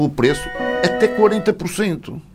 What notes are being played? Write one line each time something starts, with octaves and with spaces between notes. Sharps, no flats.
B4 F#5 A#6
B3 C#5 D#5 F#5
E5